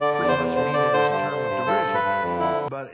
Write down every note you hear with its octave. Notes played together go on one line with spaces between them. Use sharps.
D3 D5
D5
E2
C5
E2
D3 C5
D3 D5
D3 C5
G2 C5
D3
G2
G2 A4
G2
B4
G2
F2
D3 E4